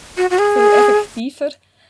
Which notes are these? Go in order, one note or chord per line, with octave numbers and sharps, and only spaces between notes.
F#4
F#4
G#4